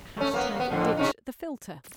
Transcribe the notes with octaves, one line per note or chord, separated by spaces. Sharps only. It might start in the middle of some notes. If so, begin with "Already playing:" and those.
A3 C#4
A#3 B3
A#3 B3
F2 A2 D3
C3 C#4 D#4